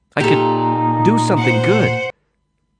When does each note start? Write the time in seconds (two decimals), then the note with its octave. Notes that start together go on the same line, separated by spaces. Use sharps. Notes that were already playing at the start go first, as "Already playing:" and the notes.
0.20 A#2 D#4 G4 A4
1.37 C5 F#5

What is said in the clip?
I could do something good.